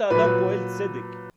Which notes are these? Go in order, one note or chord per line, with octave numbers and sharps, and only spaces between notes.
A#2 F#3 B4